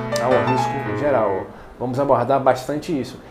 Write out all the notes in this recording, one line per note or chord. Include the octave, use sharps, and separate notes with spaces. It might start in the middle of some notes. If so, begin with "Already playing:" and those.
Already playing: B2 A3
D5
B2 A3 D5
A5
G#5
G#2 G#3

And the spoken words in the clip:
a um risco geral. Vamos abordar bastante isso.